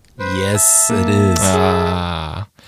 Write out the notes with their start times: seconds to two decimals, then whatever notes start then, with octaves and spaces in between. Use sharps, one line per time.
0.19 B4 C5
0.54 E5 A5
0.89 A#3
1.54 G#4